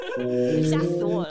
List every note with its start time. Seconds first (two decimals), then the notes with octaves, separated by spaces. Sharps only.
0.17 B2
0.49 D#3
0.79 F3